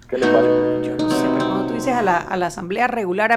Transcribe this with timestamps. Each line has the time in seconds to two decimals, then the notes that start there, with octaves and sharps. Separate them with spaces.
0.22 B2 A3 B3 D#4
0.99 D#4
1.10 C3 F#3 B3 C4
1.40 C4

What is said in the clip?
¿Qué le parece? Yo, yo no sé, pero cuando tú dices a la, a la asamblea regular, a